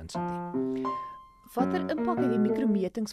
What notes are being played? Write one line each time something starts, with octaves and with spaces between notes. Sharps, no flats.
F3
C3
C6
F#2
A#3
B2
A3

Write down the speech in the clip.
insit nie. Watter impak het die mikrometings